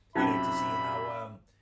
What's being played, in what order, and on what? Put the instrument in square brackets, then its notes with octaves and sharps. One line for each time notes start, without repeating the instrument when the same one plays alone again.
[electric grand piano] F2 C3 F#3 [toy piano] C#4 D#4 F4 [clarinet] E5 [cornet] B5